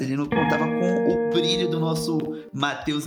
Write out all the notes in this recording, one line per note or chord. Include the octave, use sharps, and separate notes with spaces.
A#3 G#5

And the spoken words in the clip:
ele não contava com o brilho do nosso Matheus